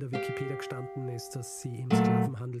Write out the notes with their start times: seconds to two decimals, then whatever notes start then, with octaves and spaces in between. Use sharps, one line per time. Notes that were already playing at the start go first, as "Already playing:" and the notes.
0.13 G4 F5
1.90 A#2 F#3 A3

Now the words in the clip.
der Wikipedia gestanden ist, dass sie im Sklavenhandel